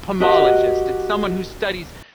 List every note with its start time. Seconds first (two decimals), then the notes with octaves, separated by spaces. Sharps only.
0.20 F#4 G4 A#4 D#5 F#5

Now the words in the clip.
Pomologist. It's someone who studies